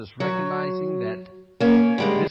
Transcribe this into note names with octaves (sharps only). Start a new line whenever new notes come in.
F#3
A#3 C#4
D3 G3 G#3